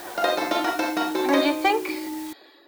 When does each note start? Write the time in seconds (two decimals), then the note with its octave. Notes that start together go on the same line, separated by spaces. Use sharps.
0.18 F5
0.24 F#4 C5 D#5
0.37 A4 C5
0.41 D#4
0.51 F4 A4
0.60 D#4 F#4 A#4
0.79 D#4 A4 C5
0.97 D#4 F#4 A#4
1.15 F#4 A4 C5
1.29 C#5
1.33 D#4 C5 D#5
1.51 D#4
1.70 F#4
1.88 D#4
2.07 D#4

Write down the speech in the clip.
I mean, do you think